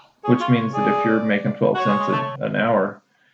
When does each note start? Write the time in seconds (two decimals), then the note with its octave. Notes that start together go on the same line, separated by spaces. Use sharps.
0.24 G#4 C#5
0.41 F4
0.74 G#4 D5
1.75 F#4 C#5
1.88 G#3
2.00 G#3
2.13 A3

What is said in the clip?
which means that if you're making 12 cents a, an hour,